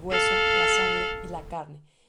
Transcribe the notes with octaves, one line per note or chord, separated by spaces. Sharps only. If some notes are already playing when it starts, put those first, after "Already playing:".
A4 F5